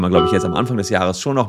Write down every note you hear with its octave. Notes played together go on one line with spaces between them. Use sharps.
F#4 G#4 F#5 D6 E6 F#7